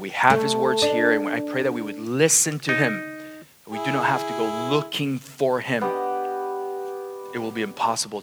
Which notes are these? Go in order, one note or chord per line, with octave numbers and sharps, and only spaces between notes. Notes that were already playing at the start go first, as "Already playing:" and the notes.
A3
D4
D#4
E4 G#4
B3 D4 G4 D#5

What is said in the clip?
we have his words here, and I pray that we would listen to him, we do not have to go looking for him. It will be impossible